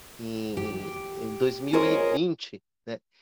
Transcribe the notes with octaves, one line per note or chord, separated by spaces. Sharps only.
G4
F4 G#4 A#4 C5 C#5 D#5